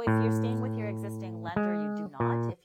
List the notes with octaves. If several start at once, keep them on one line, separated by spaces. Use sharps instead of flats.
A2
G#3
A#2